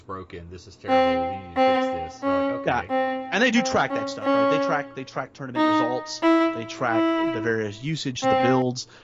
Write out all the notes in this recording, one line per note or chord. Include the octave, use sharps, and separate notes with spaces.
C4
C4
C#4
C4
C4
C#4
C#4
D#4
E4
E4
C4